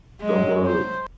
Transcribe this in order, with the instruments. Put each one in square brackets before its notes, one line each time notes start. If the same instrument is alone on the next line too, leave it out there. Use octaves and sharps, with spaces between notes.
[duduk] F#3 [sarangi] G#3
[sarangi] C5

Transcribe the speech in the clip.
somewhere